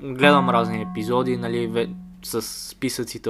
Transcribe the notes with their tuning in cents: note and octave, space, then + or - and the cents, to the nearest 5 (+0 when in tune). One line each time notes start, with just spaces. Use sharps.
F#3 -30